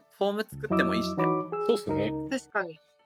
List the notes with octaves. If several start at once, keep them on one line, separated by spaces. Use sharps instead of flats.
C#2
F2 F#3 E4 D#5 D6 E6
E3 D#4 F#4 C#5 B5 D6
G#4 E6
C#2 D#4 A#4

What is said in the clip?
フォーム作ってもいいしね。そうっすね。確かに。